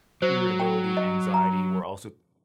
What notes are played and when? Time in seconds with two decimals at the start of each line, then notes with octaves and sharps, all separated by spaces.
0.22 F#3 C5
0.60 G5
0.97 D#5
1.34 A#5